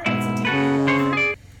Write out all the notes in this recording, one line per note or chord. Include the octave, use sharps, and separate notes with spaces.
G#2 B2 E4
C#3 F#4 A4 B4
D3 C5 C#5
C4
G#4 D5